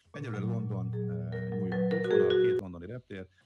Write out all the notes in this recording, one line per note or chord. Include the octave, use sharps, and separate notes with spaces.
A#2
F#3
A#2
A#2
F#3 G#4
A#2
F#3 A#4
F#3
F#3 B4
F#3 A#4
F#4
F#3 G#4
F#3 F#4